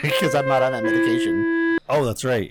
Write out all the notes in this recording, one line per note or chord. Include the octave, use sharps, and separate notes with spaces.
C5
C5
E4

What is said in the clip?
because I'm not on that medication. Oh, that's right.